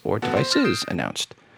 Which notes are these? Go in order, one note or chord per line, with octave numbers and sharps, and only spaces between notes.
A1 B3 F#4 A4 F#5
C5
C6 F6 A6 A#6
D#6 G6 C7 D7 E7